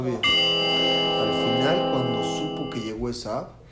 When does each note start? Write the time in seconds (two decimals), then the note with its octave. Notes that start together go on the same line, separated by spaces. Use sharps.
0.23 E3 G#3 C4 D6 C7 F#7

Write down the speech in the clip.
sabía. No sabía, no al supo. final, cuando supo que llegó Esab,